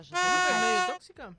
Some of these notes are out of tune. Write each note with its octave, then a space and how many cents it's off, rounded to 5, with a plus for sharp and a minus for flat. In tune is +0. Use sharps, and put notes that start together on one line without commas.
F#4 -30